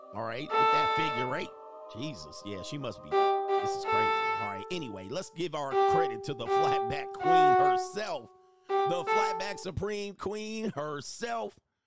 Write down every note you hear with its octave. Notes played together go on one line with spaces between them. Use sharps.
A4
G4
G4
A4
G4
G4
F#4
G4
A4